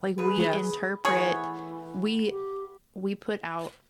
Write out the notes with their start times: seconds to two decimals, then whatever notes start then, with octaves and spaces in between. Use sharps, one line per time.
0.18 E2 G#4 B4
1.05 E3 A3 B3 G#4 C#5
2.30 G4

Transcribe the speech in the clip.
Like we Yes. interpret we we put out